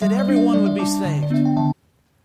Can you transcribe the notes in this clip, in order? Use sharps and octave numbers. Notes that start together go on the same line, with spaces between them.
G3 E5
D5
D4
E5
G3 D5
E5
D4 A5 D6
D3
D5
B3 D4 E5
G5
D3 E5 A5